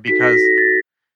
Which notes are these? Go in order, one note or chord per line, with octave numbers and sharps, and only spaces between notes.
D#4 F#4 A4 B6
A#6
B6
A#6
A6